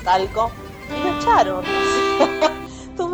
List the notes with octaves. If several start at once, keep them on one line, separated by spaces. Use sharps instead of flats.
D4
E4 G4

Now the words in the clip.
talco, y lo echaron. O sea, tuvo